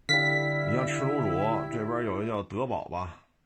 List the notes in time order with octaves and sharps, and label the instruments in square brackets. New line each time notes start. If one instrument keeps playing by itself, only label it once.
[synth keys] D3 [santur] G3 F5 [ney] E4 [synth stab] B6